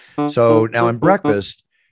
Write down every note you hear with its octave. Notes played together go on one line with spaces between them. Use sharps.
D3
D#3
F3
D#3
D3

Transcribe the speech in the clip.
so now in breakfast,